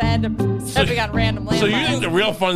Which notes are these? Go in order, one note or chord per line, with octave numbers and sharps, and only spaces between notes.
A1 G2 D3 A3 D4
A2 G3 C4 G4
D2 C3 E3
A1 A2 G3 B3 D4
C3 E3 B3 E4 G4
B2 B3 E4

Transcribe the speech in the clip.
to end up stepping on random landmines. so you think the real fun